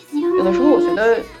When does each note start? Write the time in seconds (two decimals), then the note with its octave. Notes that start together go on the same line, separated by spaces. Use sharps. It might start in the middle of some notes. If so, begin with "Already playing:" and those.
0.13 D4
0.21 F4
0.31 F#4
0.39 F4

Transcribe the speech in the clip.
有的时候我觉得